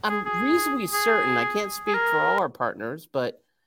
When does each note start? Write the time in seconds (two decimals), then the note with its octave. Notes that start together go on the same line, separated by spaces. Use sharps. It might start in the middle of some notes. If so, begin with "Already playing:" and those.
0.09 G#4
0.26 G#4
0.93 G#4
1.87 G#4
1.94 A#4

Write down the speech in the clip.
I'm reasonably certain. I can't speak for all our partners, but